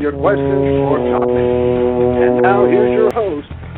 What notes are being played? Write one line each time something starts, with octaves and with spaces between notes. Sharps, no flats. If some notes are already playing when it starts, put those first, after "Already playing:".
C#3
B2